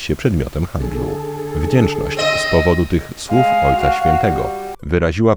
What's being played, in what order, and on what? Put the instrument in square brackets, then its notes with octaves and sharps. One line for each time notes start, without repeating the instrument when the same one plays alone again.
[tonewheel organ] D3 G#4 A4
[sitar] C4 D#5
[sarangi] G#3 [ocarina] F5
[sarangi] F#4
G3